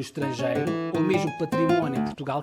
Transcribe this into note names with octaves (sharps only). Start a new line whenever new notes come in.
D#4
C#4
D3
E3
D#3
G3
G#5
C4
F4
B3
D2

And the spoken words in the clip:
estrangeiro ou mesmo património em Portugal